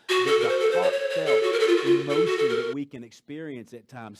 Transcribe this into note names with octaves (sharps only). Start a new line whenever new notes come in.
F#4
A4
A#4
C5
A4
C5
C#5
C#5
C#5
A4
F#4
A#4
A4
F4
F#4
F4
A4
F#4
A4
A#4